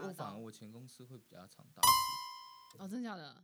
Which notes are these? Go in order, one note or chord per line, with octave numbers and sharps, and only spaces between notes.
B5 C6